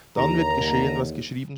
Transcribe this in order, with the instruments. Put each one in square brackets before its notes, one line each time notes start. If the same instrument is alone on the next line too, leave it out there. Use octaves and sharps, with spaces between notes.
[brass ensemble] D#2 D3 [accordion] A#5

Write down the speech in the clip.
dann wird geschehen, was geschrieben